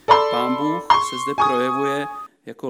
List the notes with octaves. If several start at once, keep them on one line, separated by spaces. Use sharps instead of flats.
A4 D5 B5 C6 E6
C6 C#6
G#5 C#6 D#6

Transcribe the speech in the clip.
pán Bůh se zde projevuje jako